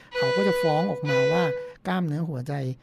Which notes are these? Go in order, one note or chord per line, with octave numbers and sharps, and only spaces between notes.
B4
B4